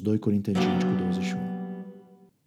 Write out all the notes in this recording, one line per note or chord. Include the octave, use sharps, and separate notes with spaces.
F#3 G3 A#3 B3 D4 G4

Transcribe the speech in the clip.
2 Corinteni 5 cu 21.